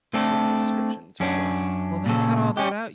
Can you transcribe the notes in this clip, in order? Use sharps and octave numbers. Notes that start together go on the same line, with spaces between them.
A3 C4 D4 A4
F#2 C#4 D4
A#2 C#3 A4
C#4 G4